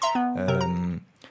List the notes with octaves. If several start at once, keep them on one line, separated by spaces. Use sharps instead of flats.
E5 A#5 C6
B3
C3 A#4
A#5